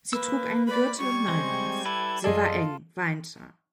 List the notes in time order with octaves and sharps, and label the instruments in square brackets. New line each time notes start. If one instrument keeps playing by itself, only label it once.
[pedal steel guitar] A#3 E6 [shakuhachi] B4
[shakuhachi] B4 [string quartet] D5 B5
[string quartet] G3 G#6 [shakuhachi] C#6
[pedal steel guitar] G#3 C4
E4 A4 B4
[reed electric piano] F#2 G#4 D5 [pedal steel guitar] F4 A4 [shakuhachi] D#5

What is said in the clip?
Sie trug einen Gürtel und Nylons. Sie war eng, weinte.